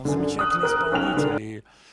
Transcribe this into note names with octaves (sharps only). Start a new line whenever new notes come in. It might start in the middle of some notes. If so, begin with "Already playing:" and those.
F#2 D3
D#6 F6 F#6
A#4 F#6
B1 C#4 G5 F6 F7
D3 A#4